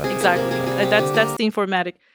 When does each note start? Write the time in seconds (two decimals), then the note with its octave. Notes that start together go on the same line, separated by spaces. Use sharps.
0.04 C3 G#4
0.20 A#3 A#4
0.35 C3 A#4
0.51 C3 G#4
0.66 G3 G#4
0.83 G3 G4
0.98 D3 G4
1.14 A#3 A#4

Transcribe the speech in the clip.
On exactly. That's that's the informatic